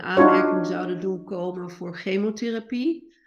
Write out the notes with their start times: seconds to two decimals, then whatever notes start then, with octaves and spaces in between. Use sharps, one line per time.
0.17 D4 D#4 F4 F#4 C#5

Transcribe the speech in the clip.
aanmerking zouden doen komen voor chemotherapie.